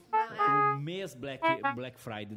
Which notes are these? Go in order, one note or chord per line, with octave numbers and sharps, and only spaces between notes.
A4
G#4
E4
C#4